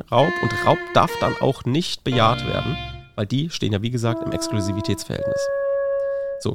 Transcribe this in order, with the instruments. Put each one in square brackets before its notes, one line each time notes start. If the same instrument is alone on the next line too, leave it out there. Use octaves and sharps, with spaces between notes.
[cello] F4
A#4
[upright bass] C2 A2 [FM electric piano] A#3 D4 C6 [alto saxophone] F4
[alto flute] E4
C#5